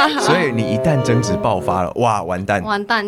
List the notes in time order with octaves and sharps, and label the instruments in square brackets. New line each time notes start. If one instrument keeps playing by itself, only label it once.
[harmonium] C4 C#4 F4 F#4 G#4 G#5
C3
E2 G#2 A#4 D5
C3 G#3
D2